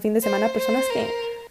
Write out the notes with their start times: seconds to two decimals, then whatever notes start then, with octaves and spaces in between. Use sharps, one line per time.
0.23 C5
0.57 C5
0.90 A#4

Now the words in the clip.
fin de semana, personas que